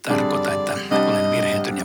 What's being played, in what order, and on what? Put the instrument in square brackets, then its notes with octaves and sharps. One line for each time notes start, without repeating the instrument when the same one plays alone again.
[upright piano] F2 D3 G3 D4 G#4 [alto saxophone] D5
[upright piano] C2 C3 G3 D4 G4 [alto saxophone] D#5